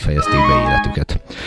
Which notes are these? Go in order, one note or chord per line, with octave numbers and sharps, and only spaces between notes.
E6
G#3 D#4 G#4 D#5 D#6
B5
C#6
G#5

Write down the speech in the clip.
fejezték be életüket.